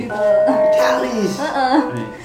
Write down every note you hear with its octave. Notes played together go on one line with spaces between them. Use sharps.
G#3 F#5
A3 D#4
C4 B4 D5
B4